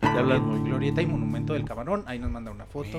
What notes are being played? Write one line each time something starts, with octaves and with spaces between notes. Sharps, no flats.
A2 D3 D4 B5